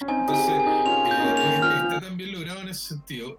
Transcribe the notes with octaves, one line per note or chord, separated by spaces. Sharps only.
C#4
C4 D#4 G#5
D#4 G4
G#4 G#5
G4 A#4
G#5
D#4 G4
C#4 F4 F7
C#4 F4
G6
D#4
A#3 C#4
F7
D#3
F3 F6
F3